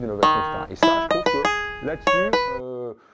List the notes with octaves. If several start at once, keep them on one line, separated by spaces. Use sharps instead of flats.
D#3
E4
D#5
B4
G#4
C#5
B4